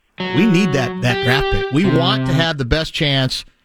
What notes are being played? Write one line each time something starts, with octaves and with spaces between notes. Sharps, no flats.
F#3
G4
C3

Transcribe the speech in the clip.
we need that, that draft pick. We want to have the best chance